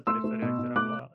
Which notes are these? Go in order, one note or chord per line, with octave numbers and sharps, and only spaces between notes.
A3 C6 E6
A3
B2
B2
A3 D6 F#6